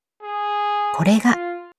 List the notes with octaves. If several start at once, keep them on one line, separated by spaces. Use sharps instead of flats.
G#4
F4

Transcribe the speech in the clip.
これが